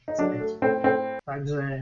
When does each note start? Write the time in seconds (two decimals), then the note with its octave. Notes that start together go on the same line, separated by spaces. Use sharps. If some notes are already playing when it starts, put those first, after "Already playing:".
0.08 D#4
0.18 F#3 D4
0.40 A3
0.62 A2 C4
0.84 A2 C4